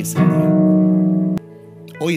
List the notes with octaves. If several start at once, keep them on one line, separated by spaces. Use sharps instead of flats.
D#3 E3 F#3 B3 E4